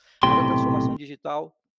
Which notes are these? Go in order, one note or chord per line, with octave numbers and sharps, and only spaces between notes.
B1 A2 C3 G5 C6